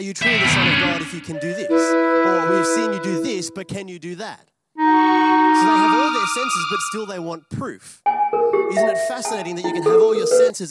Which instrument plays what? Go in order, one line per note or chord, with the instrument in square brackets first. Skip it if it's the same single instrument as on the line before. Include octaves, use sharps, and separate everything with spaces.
[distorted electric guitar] E5 G5
B2 D#3
C#4 D4
[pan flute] D5
[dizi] E4 [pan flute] B4
[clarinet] D#4 [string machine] F#4 C#6
[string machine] D6 D#6 F6
[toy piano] G#5
A#4
G4
E5
A5
E4
A4
A#4
B4